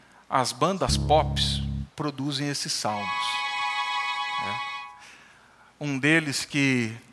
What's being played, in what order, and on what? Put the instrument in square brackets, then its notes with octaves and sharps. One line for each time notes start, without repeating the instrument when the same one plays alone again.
[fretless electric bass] C#2 G#2
[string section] G#5 B5 C#6 D#6